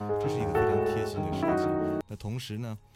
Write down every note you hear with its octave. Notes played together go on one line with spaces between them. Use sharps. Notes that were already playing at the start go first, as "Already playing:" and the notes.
Already playing: G#2
G#3
D#3
D#2
A2 F#4 A4
G#3
G#3
G#3
D#3
F#2
E4
F#3 D#4 F#4
D#3
A3